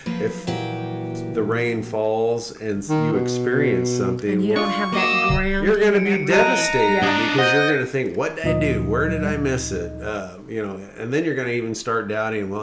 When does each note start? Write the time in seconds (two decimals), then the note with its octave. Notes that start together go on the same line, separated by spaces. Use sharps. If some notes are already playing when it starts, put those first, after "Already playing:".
0.06 F3 F#3 A#3 B4
0.47 A#2 E3 F#4 G4
2.89 D#3
3.13 B2
4.56 D4 F4 C#6
4.93 A#3 F#4 D#5 F5 D6 E6
5.97 C#7 D7
6.32 D#5 A5 A#5 F#6 D#7
7.03 D4 D#5
7.38 C5 D#5 F#5 G6 A#6
8.44 D2 A#2 F3 D#4 D#5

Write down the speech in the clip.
if the rain falls and you experience something and you well, don't have that ground you're going to be devastated because you're going to think what did i do where did mm-hmm. i miss it uh, you know and then you're going to even start doubting well